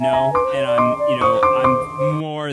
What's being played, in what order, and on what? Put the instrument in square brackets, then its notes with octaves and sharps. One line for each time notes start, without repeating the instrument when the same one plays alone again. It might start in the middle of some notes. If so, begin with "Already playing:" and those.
Already playing: [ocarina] E5 [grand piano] G#5 A#5
[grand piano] G#5 A#5
[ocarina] B4 [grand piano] C6 D6
[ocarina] C5
C#5
D5
[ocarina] D#5 [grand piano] C6 D6
[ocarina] D5
[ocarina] C5 [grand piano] C#6 D#6
[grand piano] C6 D6
C6 D6
[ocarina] C5